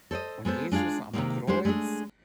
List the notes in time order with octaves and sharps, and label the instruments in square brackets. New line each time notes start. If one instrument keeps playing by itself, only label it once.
[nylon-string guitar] A4 C5 D5 D#5
G#3 B3 A4 C5
G#3 D4 F4 G#4 F5
C3 D#3 F3 F#3 G#3 A#3
G3 G#3 D4 G4 C5
G#3 A3 C#4 D4 G#4